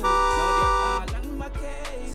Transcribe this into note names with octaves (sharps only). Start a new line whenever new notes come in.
G4 B4 A#5 D6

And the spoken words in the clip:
Now they're all on my case.